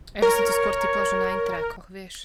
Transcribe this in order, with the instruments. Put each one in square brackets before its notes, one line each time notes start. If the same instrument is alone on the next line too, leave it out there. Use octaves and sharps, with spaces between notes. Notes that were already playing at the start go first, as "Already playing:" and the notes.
[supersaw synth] A#4 [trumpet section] C#5